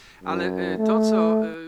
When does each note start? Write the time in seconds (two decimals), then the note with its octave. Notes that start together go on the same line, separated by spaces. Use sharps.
0.24 F#2
0.78 A3